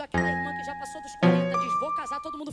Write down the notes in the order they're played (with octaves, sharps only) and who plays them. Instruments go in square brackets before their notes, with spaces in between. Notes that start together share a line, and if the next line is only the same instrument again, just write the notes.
[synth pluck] F2 [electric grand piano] G#5 A#6
[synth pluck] B2 F3 [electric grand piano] C#5
[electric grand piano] D6